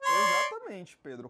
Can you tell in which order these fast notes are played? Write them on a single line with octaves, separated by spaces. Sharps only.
C#5 C6 D5